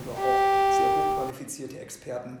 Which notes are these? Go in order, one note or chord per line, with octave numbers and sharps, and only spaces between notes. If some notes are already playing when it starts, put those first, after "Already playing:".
G4